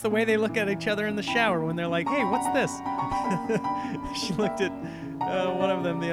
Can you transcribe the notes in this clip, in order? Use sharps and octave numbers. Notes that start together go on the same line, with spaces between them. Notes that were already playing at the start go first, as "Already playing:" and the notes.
Already playing: A#2
A#3
F#2
E3
E3
E3
F#2
E3 G5 B5
A#3
D3
F#2
F#2 A#5 C#6
G5 B5
F#2
F#5 A#5
F#2 F#5 A#5
F#2
F#2 G5 B5
A#5 C#6
F#2
G5 B5
A#3 G5 B5
F#2
D3 G5 B5
F#2
F#2
A#3
A#3 E5 G5
F#2
E3
C#3
C#3 F#5 A#5
D5 F#5
G3
D5 F#5
C#3 D5 F#5
C#3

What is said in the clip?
the way they look at each other in the shower when they're like, "Hey, what's this?" she looked at uh, one of them the